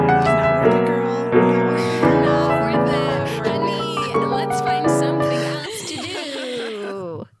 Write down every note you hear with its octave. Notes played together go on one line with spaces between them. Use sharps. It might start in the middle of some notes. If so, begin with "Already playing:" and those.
Already playing: E2 C#3 G3
F#5
E5
E5
B2 F#3 A#3
B2 F#3 A#3
E2 C#3 E3 B3 D5
D5
E5
E2 C#3 E3 B3 D5
D5
C#5
C#3 G3 A#3 E5
B5
E6
D6
C#3 G3 A#3 C#6
G5
F#5
F#5
C#3 E3 B3 D5
D5